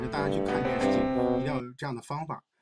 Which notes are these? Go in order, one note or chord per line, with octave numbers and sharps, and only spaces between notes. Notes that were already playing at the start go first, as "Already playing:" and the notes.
Already playing: A2 A3
G2
B2 B3
C3 C4
G2 C3 C4
B2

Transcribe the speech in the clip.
就大家去看这件事情，一定要有这样的方法。